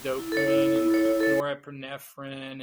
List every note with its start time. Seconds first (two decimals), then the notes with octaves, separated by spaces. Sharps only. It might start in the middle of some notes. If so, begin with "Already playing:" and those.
0.19 E4
0.32 A4 C#5
0.48 E4
0.62 A4 C#5
0.76 E4
0.91 A4 C#5
1.06 E4
1.20 A4 C#5